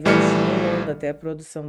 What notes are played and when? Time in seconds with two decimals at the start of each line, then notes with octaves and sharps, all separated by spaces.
0.05 A#1 E3 G3 A3 F6 C#7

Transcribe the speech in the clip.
vai estimulando até a produção